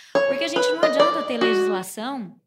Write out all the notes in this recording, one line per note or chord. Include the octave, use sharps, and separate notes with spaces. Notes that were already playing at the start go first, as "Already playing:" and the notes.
C#5
B4
D#5
D5
F#4